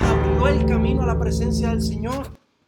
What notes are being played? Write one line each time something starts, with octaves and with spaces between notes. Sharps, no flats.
A1 D2 G3